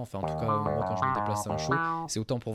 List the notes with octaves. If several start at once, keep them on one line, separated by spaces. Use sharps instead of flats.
D#2
D3
D2
F#2
C3
G#2
D#2
E3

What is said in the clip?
Enfin, en tout cas, moi, quand je me déplace à un show, c'est autant pour